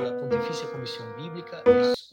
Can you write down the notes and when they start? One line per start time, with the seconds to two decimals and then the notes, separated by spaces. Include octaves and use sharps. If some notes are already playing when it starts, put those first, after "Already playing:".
Already playing: B3
0.31 A#3
1.66 B3